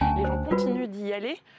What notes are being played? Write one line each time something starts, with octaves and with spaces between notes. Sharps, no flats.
D2 C#4 G#5 A5
C5
G3 F4 F#4 B4